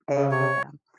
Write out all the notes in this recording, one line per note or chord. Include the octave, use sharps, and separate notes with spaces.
C#3
C3 C#5